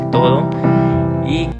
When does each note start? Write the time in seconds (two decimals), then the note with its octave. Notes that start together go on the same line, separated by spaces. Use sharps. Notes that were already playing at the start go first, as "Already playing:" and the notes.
Already playing: C3 E3 G3
0.13 C3 E3 G3 A#5
0.63 C3 E3 G3